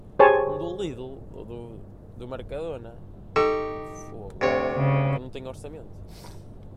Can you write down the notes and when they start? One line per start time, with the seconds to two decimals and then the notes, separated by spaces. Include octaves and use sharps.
0.19 G4 G#4 C5 C#5 G#5 A5
3.36 D#4 G4 A4 C#6
4.41 D2 C3 C#5
4.75 C#3